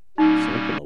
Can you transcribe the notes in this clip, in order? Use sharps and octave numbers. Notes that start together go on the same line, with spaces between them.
B2 G3 A#3 C#4 D#4